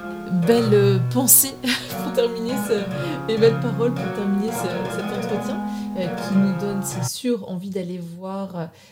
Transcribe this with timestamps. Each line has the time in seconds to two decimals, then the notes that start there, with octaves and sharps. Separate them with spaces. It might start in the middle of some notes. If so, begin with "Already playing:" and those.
Already playing: F3 G#3
0.42 D#3 F#3
0.57 B2 D#3
0.72 B2
1.90 F#3 A#3
2.49 G#3 B3
2.63 F3
2.78 F#3
2.91 C#3 F3
3.37 C#3 F3
3.96 F#3 A#3
4.48 A#3
4.55 F3 G#3
4.70 F#3 A#3
4.85 F3 G#3
4.99 G#3 B3
5.09 B3
5.14 F#3 A#3
5.29 G#3 B3
6.03 F#3 A#3
6.17 F3 G#3
6.32 C#3 F3
6.91 B2 D#3